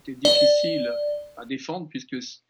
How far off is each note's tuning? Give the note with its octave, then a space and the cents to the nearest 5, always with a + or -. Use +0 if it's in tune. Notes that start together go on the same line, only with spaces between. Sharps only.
D5 +5